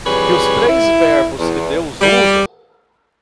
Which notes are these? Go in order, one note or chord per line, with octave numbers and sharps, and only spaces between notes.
F2 E3 G3 G#4 B4 C#5
E4
E2
G3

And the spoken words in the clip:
que os três verbos que Deus usa,